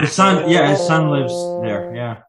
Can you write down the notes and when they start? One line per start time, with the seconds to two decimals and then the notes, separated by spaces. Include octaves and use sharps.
0.18 C3
0.31 D#3
0.42 F3
0.54 D#3
0.66 G3
0.79 F3
0.90 F3
1.02 F3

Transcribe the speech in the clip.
His son, yeah, his son lives there. Yeah.